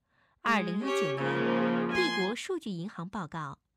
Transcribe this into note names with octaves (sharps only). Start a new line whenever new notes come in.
G#3
C#4 G4 C#5
G#2 C#3 F3 G#3 A#3
G#5 C6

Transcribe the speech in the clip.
二零一九年，帝国数据银行报告，